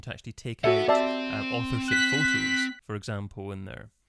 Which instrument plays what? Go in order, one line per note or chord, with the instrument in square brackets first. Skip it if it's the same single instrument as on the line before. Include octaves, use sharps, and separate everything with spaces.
[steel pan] F#4 A4 E5 [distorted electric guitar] B4 F#5
[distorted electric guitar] C4 C5 [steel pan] D5 E5 A5
[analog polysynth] F#6 B6